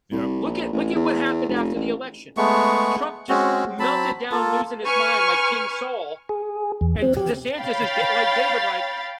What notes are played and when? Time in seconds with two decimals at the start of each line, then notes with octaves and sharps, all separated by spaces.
0.11 C2
0.45 A#1
0.73 A1
0.95 E2
1.49 F1
1.75 A1
2.37 G#3 A3 B3 C#6
3.29 G#3 C4 C#4 F#4
3.80 F#3 C4 A5 B5
4.32 A#3 F4 A4
4.84 B4 G#5 C#6 F6
6.29 G#4
6.81 E2
7.02 C4
7.17 G4
7.58 C#5 F5 G5 B5 A6